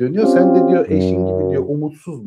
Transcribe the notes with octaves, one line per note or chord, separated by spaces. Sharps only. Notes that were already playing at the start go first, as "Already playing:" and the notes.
C4 C#4 F4 G4
F#2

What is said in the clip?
dönüyor. Sen de diyor eşin gibi diyor umutsuz